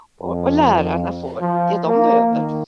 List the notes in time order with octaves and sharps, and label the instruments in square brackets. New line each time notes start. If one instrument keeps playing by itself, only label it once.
[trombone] F2
F3
A#3
D#3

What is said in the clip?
och, och, lärarna får det de behöver